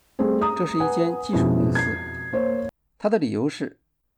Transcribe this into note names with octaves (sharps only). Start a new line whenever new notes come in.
G3 A3 C4 G#4
A#5 D#6
B4 F#5 G#5
F2 B2 G#3 C#4 E4
G#6 C7
A#3 C5 C#5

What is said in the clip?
这是一间技术公司，他的理由是，